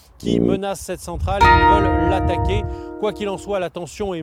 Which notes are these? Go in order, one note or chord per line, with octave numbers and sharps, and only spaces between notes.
A#1
D#4 F4 A#4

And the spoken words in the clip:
qui menacent cette centrale. Ils veulent l'attaquer. Quoi qu'il en soit, la tension est